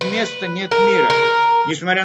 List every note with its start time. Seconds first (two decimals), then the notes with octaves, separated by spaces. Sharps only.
0.01 B4
0.71 A#4
1.10 A#4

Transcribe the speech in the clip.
места, нет мира несмотря